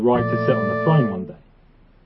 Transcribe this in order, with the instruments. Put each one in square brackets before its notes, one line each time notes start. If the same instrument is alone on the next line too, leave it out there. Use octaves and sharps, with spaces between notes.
[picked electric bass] A#2 F3 [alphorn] A3 [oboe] D5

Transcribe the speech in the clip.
right to sit on the throne one day.